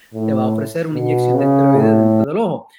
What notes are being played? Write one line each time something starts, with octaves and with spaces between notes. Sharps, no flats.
A2
B2
C#3
A2